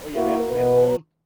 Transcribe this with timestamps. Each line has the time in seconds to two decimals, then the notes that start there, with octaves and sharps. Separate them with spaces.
0.15 A#3 E4 F#4 A#4
0.50 B2 B3 B4